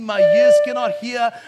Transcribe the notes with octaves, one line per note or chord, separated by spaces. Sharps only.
D5